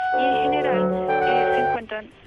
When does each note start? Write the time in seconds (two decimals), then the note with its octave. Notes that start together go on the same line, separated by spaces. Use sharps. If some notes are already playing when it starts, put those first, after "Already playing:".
Already playing: F#5
0.13 D2
0.32 D2
0.51 D2
0.70 F#3
0.89 F#3
1.08 D3 G5
1.21 F#5
1.26 F#3
1.33 G5
1.45 D2